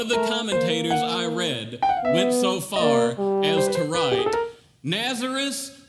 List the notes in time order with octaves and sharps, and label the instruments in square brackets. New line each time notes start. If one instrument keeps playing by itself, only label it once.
[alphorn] A3 [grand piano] A#4
[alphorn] A#3 [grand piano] C5
[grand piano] F#5
G5
F#5
F5
[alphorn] B3 [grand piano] E5
[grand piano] D#5
[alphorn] A#3 [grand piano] D5
[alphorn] G3
[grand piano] C5
B4
C5
B4
G4
G#4
A4
A#4